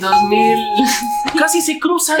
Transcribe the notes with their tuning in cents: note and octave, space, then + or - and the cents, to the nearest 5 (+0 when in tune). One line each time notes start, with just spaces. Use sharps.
G#5 +0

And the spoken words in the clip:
2000? Casi se cruzan.